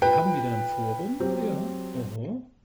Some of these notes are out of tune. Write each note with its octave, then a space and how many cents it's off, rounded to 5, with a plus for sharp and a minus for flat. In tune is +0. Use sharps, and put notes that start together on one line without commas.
F4 +0 B4 +0 G5 +20
F#3 +5 C4 +0 G4 +0